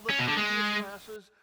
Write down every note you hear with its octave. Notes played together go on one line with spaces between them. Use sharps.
C#4
B2
D3
G#3